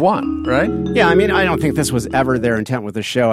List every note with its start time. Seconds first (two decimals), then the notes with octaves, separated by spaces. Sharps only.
0.14 C#4
0.23 D#2 D#4
0.45 E4
0.65 C#3 F#3 A3 G#4
0.86 G#4
0.98 G#4
1.06 D#2 F#4
1.28 F#4
1.35 E4
1.48 C#3 F#3 A3
1.62 C#4
1.90 D#2 D#4
2.11 E4
2.32 C#3 F#3 A3 C#5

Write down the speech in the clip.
won. Right? Yeah, I mean, I don't think this was ever their intent with the show.